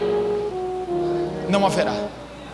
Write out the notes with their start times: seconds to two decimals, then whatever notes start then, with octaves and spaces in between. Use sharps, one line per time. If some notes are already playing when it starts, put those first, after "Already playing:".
Already playing: A#2 F#3 G#4
0.50 F#4
0.87 D#2 D#3 F#3 F4
1.25 F#3
1.64 G#3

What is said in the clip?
não haverá.